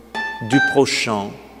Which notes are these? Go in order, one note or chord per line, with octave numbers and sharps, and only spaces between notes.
A5
G5